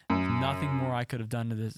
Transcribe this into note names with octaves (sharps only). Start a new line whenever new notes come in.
F#2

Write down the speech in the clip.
There's nothing more I could have done to this.